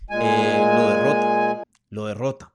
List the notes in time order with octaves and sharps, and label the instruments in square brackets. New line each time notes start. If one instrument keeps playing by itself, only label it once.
[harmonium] A#2 G#3 G#5